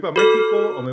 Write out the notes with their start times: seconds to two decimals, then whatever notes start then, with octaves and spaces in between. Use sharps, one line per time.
0.16 F#4 A4 F6